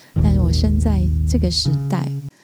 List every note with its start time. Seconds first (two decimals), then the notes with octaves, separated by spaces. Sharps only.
0.16 G#1 D#2 A#2 D#3
1.66 C#3